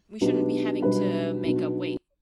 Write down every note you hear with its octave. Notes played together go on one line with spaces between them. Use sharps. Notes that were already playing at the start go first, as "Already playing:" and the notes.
B1 B2 B3 D4 G4
B1 B2 G3 D4 B4
B1 B2 B3 D4